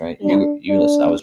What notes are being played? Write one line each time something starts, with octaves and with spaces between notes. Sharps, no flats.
D4
D4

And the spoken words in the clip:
right? No. You you listen. I was